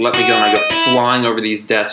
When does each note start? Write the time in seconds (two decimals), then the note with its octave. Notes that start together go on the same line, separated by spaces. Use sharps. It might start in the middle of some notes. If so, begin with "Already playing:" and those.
0.14 F#4
0.56 D#5
0.71 E4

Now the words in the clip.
Let me go, and I go flying over these desks.